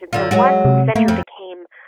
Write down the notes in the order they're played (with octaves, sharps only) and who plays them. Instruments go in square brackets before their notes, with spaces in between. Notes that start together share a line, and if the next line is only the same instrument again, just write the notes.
[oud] F#2 D3 F4
F#3 G#3 F#4
[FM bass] C3
[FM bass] A3 [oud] A#3
[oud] F2